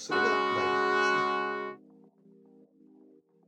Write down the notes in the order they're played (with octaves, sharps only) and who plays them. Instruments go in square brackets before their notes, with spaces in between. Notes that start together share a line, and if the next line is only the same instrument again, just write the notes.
[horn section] C#3 G#3 F#4